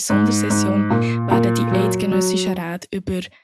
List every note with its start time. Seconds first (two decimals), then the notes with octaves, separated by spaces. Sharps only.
0.10 G#2
0.50 G#2
0.90 A#2
1.31 A#2
1.71 F#3
2.11 F#3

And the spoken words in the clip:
Sondersession, werden die eidgenössischen Räte über